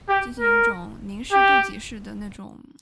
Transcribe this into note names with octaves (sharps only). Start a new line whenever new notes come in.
G4
A#4
G4